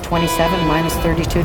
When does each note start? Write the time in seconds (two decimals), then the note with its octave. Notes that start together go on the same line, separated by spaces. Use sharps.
0.12 E4 B4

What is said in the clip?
27, minus 32